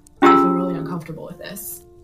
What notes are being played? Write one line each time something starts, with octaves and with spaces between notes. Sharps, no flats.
C#4 F4 G4 G#4 A#5 E6